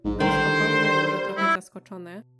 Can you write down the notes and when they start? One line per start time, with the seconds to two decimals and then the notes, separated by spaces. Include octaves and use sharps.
0.04 A#1 G#2
0.20 D3 D#3 G3 C5
1.37 E4